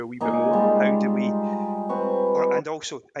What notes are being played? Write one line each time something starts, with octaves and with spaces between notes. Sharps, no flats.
A#2 D#4 D#5 G#5
G3 G#3 F4
C4 B4 C#6